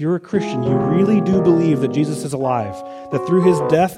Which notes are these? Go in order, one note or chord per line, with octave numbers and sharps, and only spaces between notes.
G#3 E4 F4 G#4
C3 D#3 G#3 F4 G4 C#5
B3
F#4 G4 A#4 D5 D#5
B3
C#4 F#5
F#4 C5 D6
A4
B3 D#4 F#5